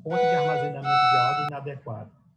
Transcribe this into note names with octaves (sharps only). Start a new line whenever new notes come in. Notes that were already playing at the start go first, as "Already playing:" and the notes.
B4 F#5
F#5 E6